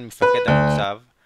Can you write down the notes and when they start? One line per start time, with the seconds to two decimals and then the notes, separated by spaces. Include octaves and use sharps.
0.22 B4
0.48 D2